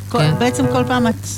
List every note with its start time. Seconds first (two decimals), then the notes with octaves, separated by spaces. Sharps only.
0.24 B2
0.64 B2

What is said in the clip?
כל- כן. בעצם כל פעם את...